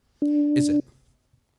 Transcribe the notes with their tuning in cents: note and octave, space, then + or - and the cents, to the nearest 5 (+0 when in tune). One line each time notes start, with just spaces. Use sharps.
D4 +0